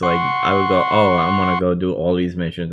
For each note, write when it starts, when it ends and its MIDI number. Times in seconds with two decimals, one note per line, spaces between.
0.03 1.59 78
0.03 1.59 84
0.03 1.59 85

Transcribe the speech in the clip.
Like I would go, oh, I'm gonna go do all these missions.